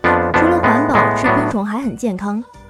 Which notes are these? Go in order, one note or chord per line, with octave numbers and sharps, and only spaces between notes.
F2 F3 B3 D4
F2 F3 B3 D4
A2 G#3 B3
A2 G#3 B3
A2 F#3 B3 D4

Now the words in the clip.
除了环保，吃昆虫还很健康。